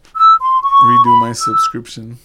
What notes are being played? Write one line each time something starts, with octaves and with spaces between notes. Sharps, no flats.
E6
C6
C#6
B5
E6